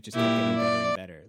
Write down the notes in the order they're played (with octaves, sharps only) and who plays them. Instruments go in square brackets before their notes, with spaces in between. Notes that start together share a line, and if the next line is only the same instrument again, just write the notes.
[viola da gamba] A#2 E4 G4
D5